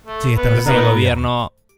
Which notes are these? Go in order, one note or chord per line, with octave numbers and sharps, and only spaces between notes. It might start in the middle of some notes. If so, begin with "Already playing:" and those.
A3
B3
B3 D#4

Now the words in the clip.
Sí, esta plata va al gobierno.